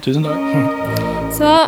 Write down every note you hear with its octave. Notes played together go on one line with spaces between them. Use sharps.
C#4 A#4 D#5
A1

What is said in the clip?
Tusen takk. Så,